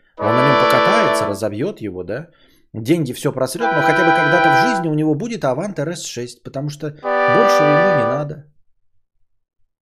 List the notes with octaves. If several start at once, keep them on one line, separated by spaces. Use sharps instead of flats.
A3 E4 B4 D5
E4 B4 G5
B3 G4 D5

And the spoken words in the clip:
Он на нем покатается, разобьет его, да, деньги все просрет, но хотя бы когда-то в жизни у него будет Avant RS6, потому что большего ему и не надо.